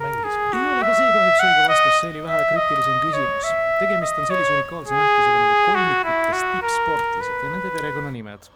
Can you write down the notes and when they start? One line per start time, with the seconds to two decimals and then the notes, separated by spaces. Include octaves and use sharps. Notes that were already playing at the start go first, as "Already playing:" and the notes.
Already playing: A#4
0.24 G#4
0.53 F#4
0.82 E5
1.39 F#5
1.69 D#5
2.27 E5
2.56 D#5
3.13 C#5
3.43 E5
4.01 D#5
4.30 C#5
4.88 G#4
5.75 F#4
6.04 E4
6.32 F#4
6.62 A#4
7.21 B4